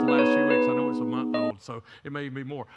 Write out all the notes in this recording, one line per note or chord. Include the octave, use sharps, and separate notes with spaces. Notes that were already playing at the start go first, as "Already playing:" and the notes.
Already playing: B3 D#4 G#4
B4
C#5
B4
D#5